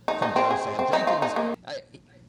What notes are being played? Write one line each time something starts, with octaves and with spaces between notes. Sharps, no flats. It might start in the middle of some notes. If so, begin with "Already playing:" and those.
D#4
D#4
C4
G#4
C4
D#4
F4
D#4
A#3